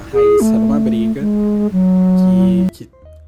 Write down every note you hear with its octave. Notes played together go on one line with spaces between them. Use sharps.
G#4
A3
G#3
F#3